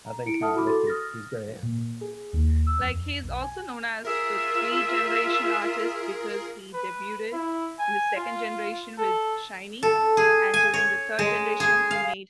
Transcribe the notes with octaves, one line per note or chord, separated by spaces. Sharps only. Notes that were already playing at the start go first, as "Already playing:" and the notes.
A#5
E4 C#7 D7
A4 E5 F#5 A5 D#6 F6
E4 F#4 B5 D6
F#4 G#4 A4 C6 A6
D#6 F6 A6 A#6
A#2
G#4
D#2
E6
F2
B1
G#5
F4 G#4 A#4 E5
B4
E4
G#5
F4
A4
A4
G#4
G#5
C#5
G#3
G#4
F5